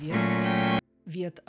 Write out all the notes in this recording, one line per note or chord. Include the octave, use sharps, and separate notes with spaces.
A#2 F#3 A3 C#4
G5